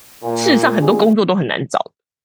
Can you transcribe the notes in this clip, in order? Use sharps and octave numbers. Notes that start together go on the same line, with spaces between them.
A#2
D#3 G3 C4 F4 G#4